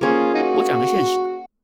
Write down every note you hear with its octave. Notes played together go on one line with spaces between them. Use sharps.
A#3 C#4 F4 G#4
D#4 F#4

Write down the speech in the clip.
我讲个现实的，